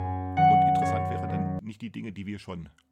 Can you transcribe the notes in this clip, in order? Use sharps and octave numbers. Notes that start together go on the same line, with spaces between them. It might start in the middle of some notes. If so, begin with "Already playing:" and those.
Already playing: F#2 G#5
D#3 F#3 F#5
F#2 C#5
D#3 F#3